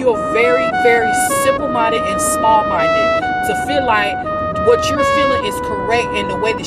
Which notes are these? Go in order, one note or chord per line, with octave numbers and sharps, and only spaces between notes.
D#5
E5
F#5
F#5
C#5
D#5
E5
F#5
F#5
F#5
D#5
D#5
C#5
B4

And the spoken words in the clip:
you're very very simple-minded and small-minded to feel like what you're feeling is correct and the way that